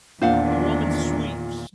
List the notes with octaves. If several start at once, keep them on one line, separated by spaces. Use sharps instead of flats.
E2 A#2 D#3 D4 C5 F5 F#5